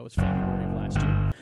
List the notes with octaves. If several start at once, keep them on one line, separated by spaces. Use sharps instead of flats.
F#1 F#2
G1 G2